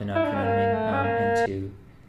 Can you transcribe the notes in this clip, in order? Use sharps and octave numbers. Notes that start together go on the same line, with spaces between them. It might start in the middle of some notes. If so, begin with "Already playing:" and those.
E4
D4
C#4
A#3
A3
C#4
A#3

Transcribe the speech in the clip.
and up? You know what I mean? Um, and to